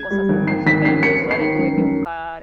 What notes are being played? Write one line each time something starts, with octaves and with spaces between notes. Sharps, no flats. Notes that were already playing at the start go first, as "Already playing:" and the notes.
Already playing: G#6
G3
G#1
D#3 C7
G#1 B6
F#2 C7
D#2 C#7
B3
C7
D#3
F#2
F#2